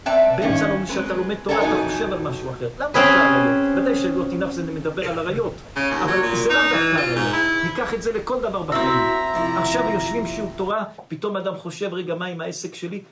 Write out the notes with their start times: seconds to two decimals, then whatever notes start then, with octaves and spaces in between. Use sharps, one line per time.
0.06 C4 B4 D5 E5 G5 A5
0.42 G2 D#3 C#4
0.89 G#3 C4 C#4 B4
1.49 A4 A#4 C#5 D5 E5 G#5
1.61 F2 B2 F#3 D#4 G#5
2.94 C4 C#4 G#4 B4
5.76 C#3
5.91 D#2
6.08 F#3
6.23 A#2
6.50 D#4
6.73 E3
6.97 F4
7.16 G#2
7.33 E4
8.72 C4 E4 F#4 E5 A#5
9.34 C3 F3 E4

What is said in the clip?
באמצע שאתה לומד תורה אתה חושב על משהו אחר, לאו דווקא אריות, ודאי שלא תנאף זה מדבר על אריות, אבל זה לאו דווקא אריות, ניקח את זה לכל דבר בחיים. עכשיו יושבים שיעור תורה, פתאום אדם חושב, רגע, מה עם העסק שלי?